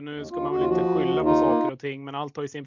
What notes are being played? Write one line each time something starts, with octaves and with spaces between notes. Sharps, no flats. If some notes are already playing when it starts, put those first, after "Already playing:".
D#2
D#2 F4
D#2 F#4
F4
F3 F#4
D#2
D#2
D#4 F4
A#3